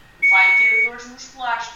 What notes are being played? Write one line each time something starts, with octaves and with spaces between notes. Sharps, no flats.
C#7